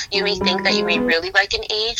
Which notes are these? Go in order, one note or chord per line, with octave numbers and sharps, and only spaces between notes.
F#3
G3
G#3
B3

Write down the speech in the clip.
you may think that you may really like an age.